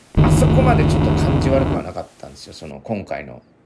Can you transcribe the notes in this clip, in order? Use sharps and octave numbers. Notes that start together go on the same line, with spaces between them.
F#1 D2 D#3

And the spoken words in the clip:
あそこまでちょっと感じ悪くはなかったんですよその今回の